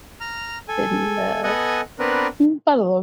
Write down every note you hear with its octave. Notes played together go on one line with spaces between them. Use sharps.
A#5 F6
A4 G#5
B3 A4 D#5 F#5 G#5
B3 C4 D4 A#4 B4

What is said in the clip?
بال برضو